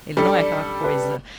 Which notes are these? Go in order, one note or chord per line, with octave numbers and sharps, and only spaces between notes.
G3 D4 A4 D5
B4